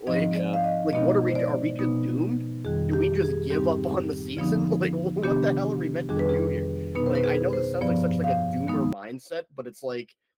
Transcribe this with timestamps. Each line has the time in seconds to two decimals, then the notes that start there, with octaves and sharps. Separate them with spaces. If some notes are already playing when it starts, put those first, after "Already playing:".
0.07 G#2 F3 C4 D#4 D#5
0.35 D5
0.54 F5
0.64 D#5
0.93 B2 G#3 B3 D#4 D#5
1.28 C5
1.35 D5
1.79 B2 B3 D#4
2.65 F2 D#3 G3 G#4
2.93 G4
3.22 G#4
3.50 G#2 G3 C4 D#4 G4
4.37 D3 F3 B3 D#4
5.23 C3 D#3 B3 D4 G4
6.09 F2 D#3 G3 D4 G#4
6.19 B4
6.29 G#4
6.95 B2 B3 D#4 B4
7.06 C5
7.15 B4
7.24 G#4
7.53 C5
7.81 G2 F3 B3 D5
8.24 F5
8.67 D#3 G#3 B3 D#4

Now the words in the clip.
Like, yeah. like what are we? Are we just doomed? Do we just give up on the season? Like, what the hell are we meant to do here? Like, I know this sounds like such like a doomer mindset, but it's like